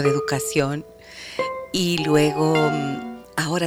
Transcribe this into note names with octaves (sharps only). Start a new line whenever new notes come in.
A4
C5
F#4 G4 G#5
A#3 F5